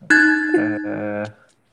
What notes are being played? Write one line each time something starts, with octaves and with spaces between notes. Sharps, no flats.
D#4 F#6 G#6 A6